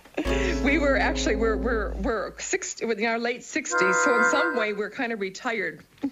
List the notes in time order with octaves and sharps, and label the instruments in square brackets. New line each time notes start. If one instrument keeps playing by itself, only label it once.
[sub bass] A1 [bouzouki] C#3 A3 C#4 [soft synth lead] C4
[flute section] D#4 F4 B4 G6